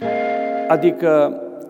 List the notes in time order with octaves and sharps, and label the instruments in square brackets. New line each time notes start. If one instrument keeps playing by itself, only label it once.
[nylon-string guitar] G#3 A#3 [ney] F5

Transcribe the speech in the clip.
Adică,